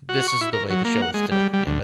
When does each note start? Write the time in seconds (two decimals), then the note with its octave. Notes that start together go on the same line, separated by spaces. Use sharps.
0.09 F#4
0.28 C#6
0.41 E4
0.53 A#4
0.70 F#3
0.84 A#3
1.02 F#5
1.14 G#3
1.31 G3
1.53 G3
1.67 D2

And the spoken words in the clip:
this is the way the show is today. Yeah, might